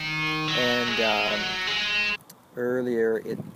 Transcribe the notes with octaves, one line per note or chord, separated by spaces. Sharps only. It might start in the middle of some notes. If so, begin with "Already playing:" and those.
Already playing: D#3
F#3
G#3
F#3
G#3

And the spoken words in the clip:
And um, earlier it,